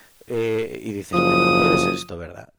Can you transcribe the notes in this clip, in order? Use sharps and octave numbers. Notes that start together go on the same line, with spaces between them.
F#1 F3 D#6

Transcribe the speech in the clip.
Eh, y dices, pero no puede ser esto, ¿verdad?